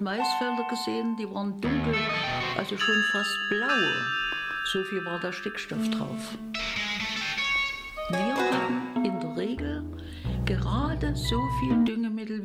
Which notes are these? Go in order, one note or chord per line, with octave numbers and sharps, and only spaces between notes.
F#5 A5 C6
D#2
A3 A4
A4 D#5
B2 G5
F#4 C5
D#6 E6 G#6 A6 F7 F#7
D6 E6 G6 A6 D#7 F7
A3
A#3 E5
G#3
A3
A4 G5
C#5
D#5
C#5 G#5
F#4 B4 C5
B2 F#3 A#3
B3
E2
B1 B2 F#3 G#3
A#1 C3 C4
B5
A#3 D#4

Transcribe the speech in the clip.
Maisfelder gesehen, die waren dunkel, also schon fast blau. So viel war da Stickstoff drauf. Wir hatten in der Regel gerade so viel Düngemittel,